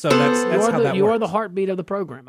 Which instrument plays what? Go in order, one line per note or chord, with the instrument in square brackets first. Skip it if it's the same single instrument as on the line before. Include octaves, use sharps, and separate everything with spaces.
[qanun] B3 A4 C5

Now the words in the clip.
So that's that's how the that you works. are the heartbeat of the program.